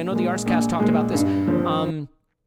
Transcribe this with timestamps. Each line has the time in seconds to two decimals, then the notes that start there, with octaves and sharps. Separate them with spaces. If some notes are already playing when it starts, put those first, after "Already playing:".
Already playing: A#1
0.11 A#2 G#3
0.46 A#1
0.80 A#2 G#3
1.13 G2
1.48 F3 C4